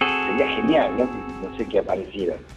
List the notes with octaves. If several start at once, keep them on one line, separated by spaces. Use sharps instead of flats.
C4 F#4 G#4 A4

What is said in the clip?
sería genial, ¿no? No sé qué apareciera.